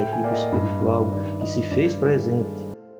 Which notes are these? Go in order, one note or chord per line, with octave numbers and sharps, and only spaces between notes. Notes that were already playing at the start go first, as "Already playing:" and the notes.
Already playing: A2 A3 G5
G#5
A#3 D5
D#5
G2
G2
D#3 D5
D#3 D#5
G2 D5
G#3